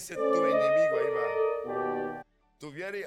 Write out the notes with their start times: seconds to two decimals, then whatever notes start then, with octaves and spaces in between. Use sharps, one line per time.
0.15 A3 C#4 A4 C5 D5
0.53 D#5
0.92 A4 A#4 D5 D#5
1.66 D#2 B2 G4 D5